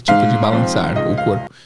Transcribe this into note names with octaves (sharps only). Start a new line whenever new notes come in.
G#2 F5
F3 C4
C#2 D#5
F5